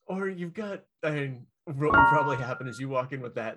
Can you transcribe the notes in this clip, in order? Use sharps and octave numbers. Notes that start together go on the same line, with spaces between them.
A#5 C#6 F6